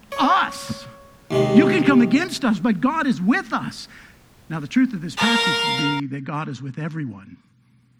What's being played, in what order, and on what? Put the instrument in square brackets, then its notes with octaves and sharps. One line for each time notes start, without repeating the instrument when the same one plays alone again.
[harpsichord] C#5
D#2 C3 G#3
[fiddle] A#4 F5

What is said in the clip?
us. You can come against us, but God is with us. Now, the truth of this passage will be that God is with everyone.